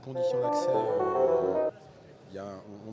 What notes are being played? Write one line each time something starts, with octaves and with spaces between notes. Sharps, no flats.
F3
B3
D4
F3
A2
E3
F#4
C3
E3
F#2
D#4